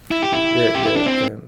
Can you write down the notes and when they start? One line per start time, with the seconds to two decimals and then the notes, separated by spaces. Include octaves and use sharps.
0.11 E4
0.23 G4
0.33 E4
0.75 G4
0.86 E4
0.96 D4
1.06 C4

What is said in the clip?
Dus de, de uh,